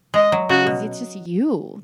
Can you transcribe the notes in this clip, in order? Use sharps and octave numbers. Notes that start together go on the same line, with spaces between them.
G#3 D#5
F#3
C#3 F#4
B2